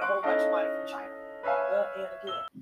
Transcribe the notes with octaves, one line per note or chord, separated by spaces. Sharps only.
C6 C#6 F#6 D7
C#4 D#4 E4 A4 D#5 F5
B4 C#5 E5 F5 G#5
E6 G7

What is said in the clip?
a whole bunch of money from China. The end again.